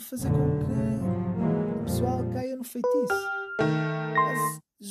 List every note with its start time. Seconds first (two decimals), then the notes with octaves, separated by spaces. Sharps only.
0.21 F1 B1 F#2 A2 D3 F#3
0.71 B1 C#3 A3
1.00 G#2 C3 F3 F#3
1.38 E3 F#3 G#3 A#3
1.84 A#1 F2 F3 G3
2.84 B4
3.10 G4 F6
3.59 D#3 A3
4.15 C6 A#6